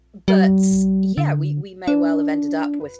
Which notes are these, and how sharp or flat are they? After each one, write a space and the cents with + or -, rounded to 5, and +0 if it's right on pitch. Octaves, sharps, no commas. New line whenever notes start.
G3 -40
D3 -10
D4 -20